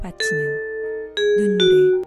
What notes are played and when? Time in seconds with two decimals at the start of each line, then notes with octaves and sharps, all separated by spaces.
0.20 A4
1.17 G#4
1.60 F#4